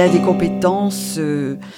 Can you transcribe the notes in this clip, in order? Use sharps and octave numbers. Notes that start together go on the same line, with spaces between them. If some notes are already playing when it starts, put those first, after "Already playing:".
C2 G2 C4 F#4 G4 D#5